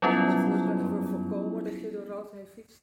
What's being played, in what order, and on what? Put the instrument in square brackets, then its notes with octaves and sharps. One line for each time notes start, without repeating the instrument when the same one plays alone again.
[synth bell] F#3 G3 B3 C#4 E4 F4